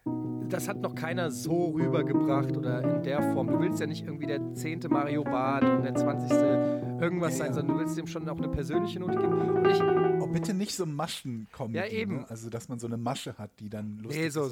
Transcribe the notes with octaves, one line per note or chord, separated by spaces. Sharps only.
B2 D#4
B2
B2
B2
B2
B2
B2
B2
D#3
D#3
C3
D#3
D#3 D#4
C3
D#3
C3
E3 D4
E3
A2 C#4
E3
D4
E3 D#4
A2
E3
E3
B2 E4
B2
B2
B2
B2 D#4
B2 D4
B2 C#4
B2 C#4
B2 C4
B2
B2 D4
B2
B2 D4
B2
B2
B2
E3
E3
C3
E3
E3 D#4
E3
E3
E3
E3 C4
E3
A2 F4
E3
A2 F#4
G4
E3 F#4
G4
A2 F#4
G4
F#4
E3
G4
F#4
E3 G4
F#4
E3 G4
F#4
E3
E3